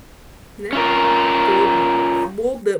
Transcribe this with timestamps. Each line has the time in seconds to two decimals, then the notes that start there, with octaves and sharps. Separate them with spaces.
0.73 C#4 F4 A#4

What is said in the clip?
Né? Tô muda,